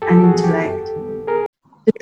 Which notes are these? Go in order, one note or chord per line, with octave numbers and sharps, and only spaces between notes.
F#2 G4 A4
F#4 G#4
D#3 G3 B3
G4 A4
F#2
D#3 G3 B3
G#4 A#4